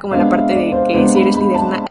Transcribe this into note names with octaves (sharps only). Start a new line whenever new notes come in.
C3 G#3 B3 D4 F5
E5
D5
C5
C3 G#3 B3 D4 C5
B5
B5
A5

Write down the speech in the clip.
como la parte de que si eres líder...